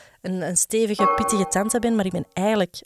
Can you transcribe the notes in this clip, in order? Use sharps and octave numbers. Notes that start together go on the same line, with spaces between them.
C#4 A#4 C#5 G5 A5 C#6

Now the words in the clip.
een, een stevige, pittige tante ben, maar ik ben eigenlijk